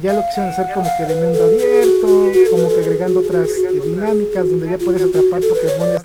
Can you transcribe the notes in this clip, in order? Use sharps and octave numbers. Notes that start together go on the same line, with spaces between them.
F5
F#5
F5
B4
A4
A4
G#4
F#4
F#4
F#4
A4
B4
A4
A4
G#4
F#4
G#4
F#4
G#4
F#4
F#4
G#4
G#4
G#4
F#4
F4
F#4
F#4
A4
B4
C#5
D5